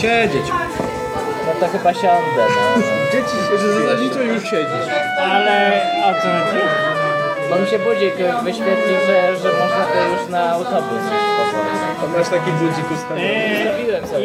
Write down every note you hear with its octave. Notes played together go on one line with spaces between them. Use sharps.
F4
A4
A#4
B4
C#5
D5
E5
F#5
F#5
F5
E5
D#5
D5
C#5
C#5
C#5
D5
A#4
G4
G#4
D#4
B3